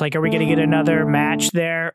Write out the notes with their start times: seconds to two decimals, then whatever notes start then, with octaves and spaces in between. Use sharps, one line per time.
0.24 A3
0.47 D3
0.69 D3
0.92 A3
1.15 D3